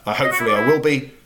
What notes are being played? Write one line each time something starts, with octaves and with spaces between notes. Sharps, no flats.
D#5
F#4
E4
D5
E4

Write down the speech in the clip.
Uh, hopefully, I will be.